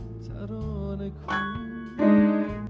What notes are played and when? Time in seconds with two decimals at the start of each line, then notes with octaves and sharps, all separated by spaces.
1.28 C#6 F#6 G#6
1.99 G#3 D4 D#4